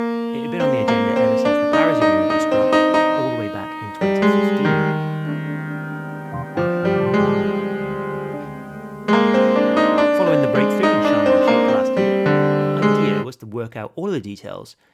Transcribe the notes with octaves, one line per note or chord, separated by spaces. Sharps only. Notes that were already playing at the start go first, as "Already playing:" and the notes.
Already playing: A#3
C4
A#3
C4
D4
D#4
D#4
D#4
C4
D#4
D#4
G3
G#3
D#3
F3
G3
G#3
G#3
A#3
C4
D4
D#4
D4
C4
G#3
D#4
D4
C4
A#3
C4
G3
D3
G#3